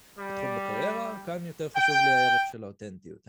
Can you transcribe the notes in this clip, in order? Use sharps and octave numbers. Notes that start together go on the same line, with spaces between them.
G3
G5